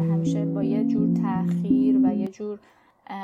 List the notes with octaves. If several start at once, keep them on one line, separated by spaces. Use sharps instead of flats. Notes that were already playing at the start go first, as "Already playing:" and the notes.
Already playing: E3
C#4
A#3
F3
F3
C4
G#3